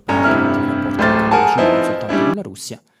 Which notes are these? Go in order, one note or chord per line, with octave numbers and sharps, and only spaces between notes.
G1 C#4 A#5
F1 G2 C3 E4 F6
D1 A1 A3 C5 F6 A6
G#4 A#4 F#5 G#5 A5
F3 B3 C4 D#4 E4
G3 C#4 D4 E4